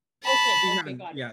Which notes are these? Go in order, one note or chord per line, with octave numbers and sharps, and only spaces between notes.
A5 B5